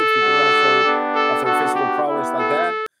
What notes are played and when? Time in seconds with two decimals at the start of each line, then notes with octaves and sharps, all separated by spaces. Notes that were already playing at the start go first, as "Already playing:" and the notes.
Already playing: A4
0.21 G3 D4 F#4
0.82 B3 D4 G4
1.13 A4
1.43 B3 D4 F#4 A4
1.75 G4
2.05 B3 E4 G4
2.36 A4